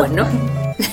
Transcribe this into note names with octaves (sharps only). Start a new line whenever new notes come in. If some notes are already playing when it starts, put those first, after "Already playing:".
Already playing: E2 C#3 E3 D#5
C#5
C#5
C#3 E5